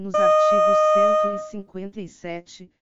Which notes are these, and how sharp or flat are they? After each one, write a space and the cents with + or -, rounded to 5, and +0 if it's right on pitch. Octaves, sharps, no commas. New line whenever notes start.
D#5 -15